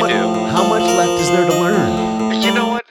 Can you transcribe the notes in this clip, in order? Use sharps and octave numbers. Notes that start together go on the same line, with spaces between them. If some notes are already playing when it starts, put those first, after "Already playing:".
Already playing: F3 G4
A2
A2
F3 A4
F3
A#4
F3
C5
F3
F3 D#5
A2
A2
A2
G3 D5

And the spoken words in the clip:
mu- do. how much left is there to learn? You know what?